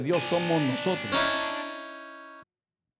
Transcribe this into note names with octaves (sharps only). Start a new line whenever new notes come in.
D4 G#5
C#4 D#4 E4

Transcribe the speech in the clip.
Dios somos nosotros.